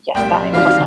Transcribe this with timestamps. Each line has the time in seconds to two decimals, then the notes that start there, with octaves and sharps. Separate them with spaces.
0.15 C2 A#2 G3 A#3 G5
0.53 D#2 D#3 G3 C4 F5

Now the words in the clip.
ya está, y no pasa